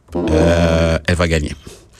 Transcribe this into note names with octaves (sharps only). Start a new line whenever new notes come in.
F2
A2
D#3
F2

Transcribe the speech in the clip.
euh, elle va gagner.